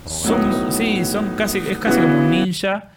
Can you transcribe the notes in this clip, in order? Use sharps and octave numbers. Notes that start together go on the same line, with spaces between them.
A2 F#3 B3 D#4
C#3 E3 B3 F#4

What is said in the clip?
son, sí, son casi, es casi como un ninja.